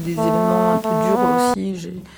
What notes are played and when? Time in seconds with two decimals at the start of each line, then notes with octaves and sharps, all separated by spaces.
0.18 A3
0.84 A3
1.16 B3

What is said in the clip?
des événements un peu durs aussi,